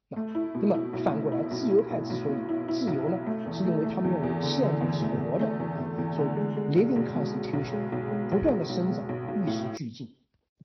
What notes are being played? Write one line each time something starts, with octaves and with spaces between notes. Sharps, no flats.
A3
E4
B2
E4
B1
A3
E4
B1
E4
B1
B1
B2
E4
E4
B1
E4
A3
E2
A3
A3
E2
E2
D3
D3
E2
A3
E2
A3
E2
E2
E2
D3
G#3
G#3
B1
B1
B2
B2
B1
G#3
B1
G#3
B1
B1
B1
B2
B1
B1
A2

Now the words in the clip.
啊。那么反过来，自由派之所以自由呢，是因为他们认为宪法是活的啊，所以。Living Constitution 不断的生长，与时俱进。